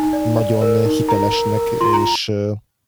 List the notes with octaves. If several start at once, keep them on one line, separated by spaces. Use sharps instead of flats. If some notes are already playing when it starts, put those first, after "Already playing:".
Already playing: D#4 G#5
D5
D5
A#4
D#4
A#4 A#5
A#4
A#4
F4 C6
A#5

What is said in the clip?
nagyon hitelesnek, és